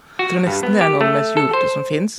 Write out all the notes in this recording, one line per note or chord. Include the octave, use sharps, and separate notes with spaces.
F#4
G2
B3
G4
A3
A4
C5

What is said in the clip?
Tror nesten det er noe av det mest julete som fins.